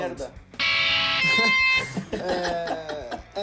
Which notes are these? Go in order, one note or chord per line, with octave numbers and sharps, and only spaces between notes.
C#4 E4
C5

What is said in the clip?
merda. É,